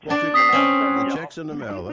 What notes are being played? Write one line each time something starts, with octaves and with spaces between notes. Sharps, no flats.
D4 D5
D#6 B6 C7
C4 C#4